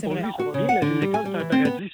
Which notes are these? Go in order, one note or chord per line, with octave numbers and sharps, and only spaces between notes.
F#4
C#3
F#5
D3
G3
G#5
G3
E3
C4
B3